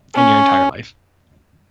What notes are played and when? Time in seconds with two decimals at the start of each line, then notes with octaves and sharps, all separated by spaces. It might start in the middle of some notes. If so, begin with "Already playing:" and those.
0.15 C#4